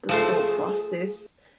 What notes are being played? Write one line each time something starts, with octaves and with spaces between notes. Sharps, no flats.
F3 A3 G#4 C5